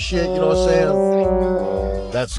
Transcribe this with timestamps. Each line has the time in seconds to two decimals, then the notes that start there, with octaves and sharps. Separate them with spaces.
0.12 F#3
0.85 G3
1.22 F#3
1.59 G2